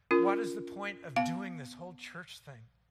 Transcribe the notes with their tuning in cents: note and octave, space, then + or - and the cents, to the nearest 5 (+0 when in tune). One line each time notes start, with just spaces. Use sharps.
C#4 +25 F4 +0 A#4 -5
B3 +0 F5 +0